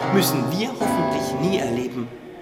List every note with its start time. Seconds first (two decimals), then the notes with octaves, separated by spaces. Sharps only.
0.01 C3 D#3 F#3
0.80 D2 G2 B2 G3 C#4 E4